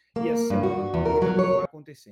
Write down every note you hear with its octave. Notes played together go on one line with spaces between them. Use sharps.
A#3
G2
F#4
E2
A#4
F#3
C#5